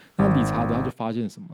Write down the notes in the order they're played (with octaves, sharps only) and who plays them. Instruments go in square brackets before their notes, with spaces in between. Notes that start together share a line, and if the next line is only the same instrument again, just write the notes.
[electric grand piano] G#1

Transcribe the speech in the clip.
那理查德他就发现什么？